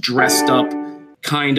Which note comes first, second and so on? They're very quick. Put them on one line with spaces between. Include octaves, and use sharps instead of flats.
F#4 A4 G4 D4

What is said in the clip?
dressed up kind